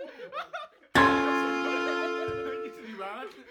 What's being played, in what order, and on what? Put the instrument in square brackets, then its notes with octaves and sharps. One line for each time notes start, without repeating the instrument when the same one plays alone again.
[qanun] C#4 [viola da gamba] F4 [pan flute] A4 [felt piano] C6 G#6 A6